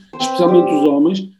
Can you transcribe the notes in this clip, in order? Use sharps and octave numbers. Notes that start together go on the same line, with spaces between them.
C5
C4 B4
G3 G4